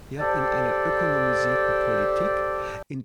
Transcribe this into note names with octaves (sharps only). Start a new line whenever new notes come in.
G4 A4 C5 D5